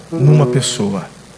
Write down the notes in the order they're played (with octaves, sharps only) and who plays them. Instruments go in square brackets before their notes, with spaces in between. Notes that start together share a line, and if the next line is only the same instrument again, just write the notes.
[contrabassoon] E3
F#3
B2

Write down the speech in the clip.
numa pessoa